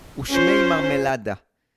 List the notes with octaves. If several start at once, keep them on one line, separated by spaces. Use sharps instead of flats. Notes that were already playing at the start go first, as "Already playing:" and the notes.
C#4 F4 C5